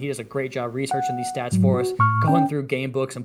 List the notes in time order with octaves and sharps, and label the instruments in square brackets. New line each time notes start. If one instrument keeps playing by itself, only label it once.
[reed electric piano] F#5
G#2 F#3
F#4
A2 C#6 F6
C#4 G5